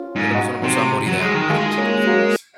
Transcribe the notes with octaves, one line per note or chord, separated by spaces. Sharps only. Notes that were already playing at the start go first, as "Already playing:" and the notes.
Already playing: C#4 F4
G#2
D#4 F#4
C3
F#3
G#3
D#3
G#3 F4 G#4
A#3 C#4
F#3 A#3